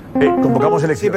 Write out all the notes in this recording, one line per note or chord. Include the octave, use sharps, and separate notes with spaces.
C4
F4
C4
A#3
G#4